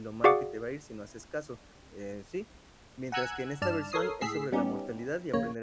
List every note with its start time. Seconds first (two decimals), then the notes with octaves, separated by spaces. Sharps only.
0.24 F#4 G#4 D5 F5 F#5 D6
3.12 F#5 G#5 A#5 E6 F#6 G#6
3.62 G2 D5 A5 F6 E7
3.92 A4 A#4 C#5 D#6 C7
4.21 A2 G#4 E6 B6 C7
4.52 G3 B3 C#4 D#4 G4
5.33 A#1 C#3 A#3 C#5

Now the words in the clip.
lo mal que te va a ir si no haces caso. Eh, sí, mientras que en esta versión es sobre la mortalidad y aprender